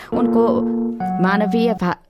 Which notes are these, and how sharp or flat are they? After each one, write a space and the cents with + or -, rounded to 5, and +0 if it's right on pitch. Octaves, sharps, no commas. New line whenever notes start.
A#3 +0 F4 +0 A4 +0
F#3 +0 F#5 +0